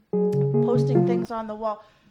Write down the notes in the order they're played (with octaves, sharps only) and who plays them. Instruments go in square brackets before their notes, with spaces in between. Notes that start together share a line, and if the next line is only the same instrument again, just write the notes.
[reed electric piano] F#3 G#4
C#3
A#3 G#4
C#3
F#3 F4